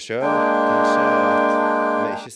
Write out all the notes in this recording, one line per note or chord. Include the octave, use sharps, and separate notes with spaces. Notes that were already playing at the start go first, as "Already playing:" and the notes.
G#3 A#3 D4 G5